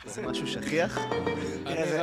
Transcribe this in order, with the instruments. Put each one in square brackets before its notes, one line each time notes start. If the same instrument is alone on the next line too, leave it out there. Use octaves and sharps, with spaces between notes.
[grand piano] G#3 B3 E4 G4
G#3 C#4 E4 G#4
B2 G3 C4
[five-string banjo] A4
[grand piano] F#2 D3 F3 A3 C4 [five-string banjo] A#4
[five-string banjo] A#4
[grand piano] G3 C4 D#4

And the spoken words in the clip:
זה משהו שכיח?